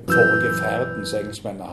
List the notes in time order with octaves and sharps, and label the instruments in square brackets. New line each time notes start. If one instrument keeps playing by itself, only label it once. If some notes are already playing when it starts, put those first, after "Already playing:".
[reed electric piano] F#2 E6 G6 [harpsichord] E3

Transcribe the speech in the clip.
forrige ferden som engelskmennene